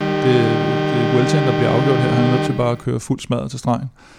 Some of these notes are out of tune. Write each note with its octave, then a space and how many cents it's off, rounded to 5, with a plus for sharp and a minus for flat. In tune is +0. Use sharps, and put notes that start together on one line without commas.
D#3 -30 G3 +0